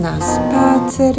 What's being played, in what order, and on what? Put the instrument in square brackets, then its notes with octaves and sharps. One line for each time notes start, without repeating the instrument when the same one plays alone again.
[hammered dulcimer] F3
[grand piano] B2 [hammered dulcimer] D#3
[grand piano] B2
[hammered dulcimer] F3
[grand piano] B2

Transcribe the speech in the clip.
na spacer